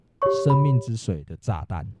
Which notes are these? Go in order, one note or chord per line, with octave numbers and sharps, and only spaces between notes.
G4 C#5 C#6
B5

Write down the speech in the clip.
生命之水的炸弹。